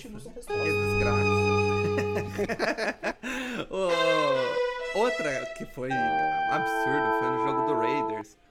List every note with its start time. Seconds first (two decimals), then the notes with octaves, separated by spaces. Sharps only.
0.50 G2 G#4 D#6
3.88 C5
4.35 B4
4.82 E5
5.91 D#2 G5
6.47 E4 A4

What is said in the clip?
continuo sem Que resposta. desgraça. O- Outra que foi um absurdo foi no jogo do Raiders.